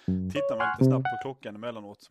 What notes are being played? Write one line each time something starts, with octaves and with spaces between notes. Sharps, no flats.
F#2
C#5
F#5 G#5 C6 C#6 F6 F#6
C3
F#5